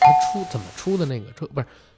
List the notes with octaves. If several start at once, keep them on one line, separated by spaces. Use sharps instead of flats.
F#5 A5